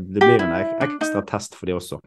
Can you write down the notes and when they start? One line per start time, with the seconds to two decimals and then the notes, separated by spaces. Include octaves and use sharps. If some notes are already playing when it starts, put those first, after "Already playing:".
0.21 G4
0.39 E4
0.81 D4
1.01 D#4